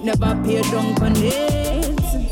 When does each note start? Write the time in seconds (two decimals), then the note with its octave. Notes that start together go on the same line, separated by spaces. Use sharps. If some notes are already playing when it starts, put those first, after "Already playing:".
0.23 B2 F#3 B3 D4
0.99 G#2 E3 A3